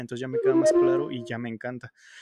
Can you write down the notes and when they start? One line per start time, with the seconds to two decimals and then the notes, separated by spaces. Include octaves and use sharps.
0.33 A#4
0.43 G4
0.53 E4
0.63 D#5
0.73 F4